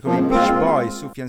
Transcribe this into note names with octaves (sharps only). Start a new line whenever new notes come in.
F3 A#3 C#4
G#3 C4
A#3 C4 F4
G#3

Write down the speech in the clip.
come i Beach Boys, Sufjan